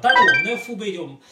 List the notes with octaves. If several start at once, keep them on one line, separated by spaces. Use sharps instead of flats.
G6
B5
A#6
G6
D7